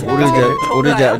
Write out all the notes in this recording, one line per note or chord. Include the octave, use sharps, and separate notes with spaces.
F#4
E4
C#6
C6
C6
F#6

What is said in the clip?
돼. 우리 이제 우리 이제